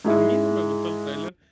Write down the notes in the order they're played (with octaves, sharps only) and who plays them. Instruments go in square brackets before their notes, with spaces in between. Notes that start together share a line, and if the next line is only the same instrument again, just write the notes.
[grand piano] G#2 G#3 E4